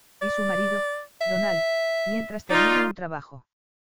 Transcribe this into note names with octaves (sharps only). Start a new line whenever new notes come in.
D5
E5
D#4 F4 D5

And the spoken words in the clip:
y su marido, Donald, mientras termino un trabajo.